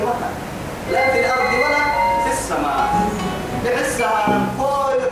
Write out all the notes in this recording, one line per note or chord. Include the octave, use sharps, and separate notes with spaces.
C5 C7
G#5 C#6 B6
C#5 F5 A#5
F#4 G#5
A2 F#3 G#3
D#2 G#2 F#4 G4
C3 B3 F#5
D7
C2